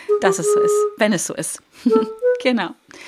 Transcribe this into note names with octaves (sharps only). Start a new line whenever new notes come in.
G#4
G4
G#4
A4
B4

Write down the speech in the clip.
dass es so ist, wenn es so ist. genau.